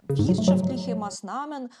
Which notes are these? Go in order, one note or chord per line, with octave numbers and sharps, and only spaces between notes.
C#3
G#2
F#3
A3
F#3